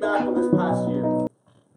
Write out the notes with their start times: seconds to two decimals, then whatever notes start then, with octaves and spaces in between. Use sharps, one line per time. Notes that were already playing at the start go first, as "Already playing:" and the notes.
0.03 D#4
0.20 B3
0.36 B3
0.53 F#3
0.70 B2
0.87 B3
1.03 D#4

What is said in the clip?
back on this past year.